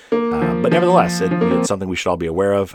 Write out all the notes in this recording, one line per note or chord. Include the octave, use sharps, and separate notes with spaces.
A#3
F3
F3
F3
A#3
C4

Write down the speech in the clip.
Uh, but nevertheless, it, it's something we should all be aware of.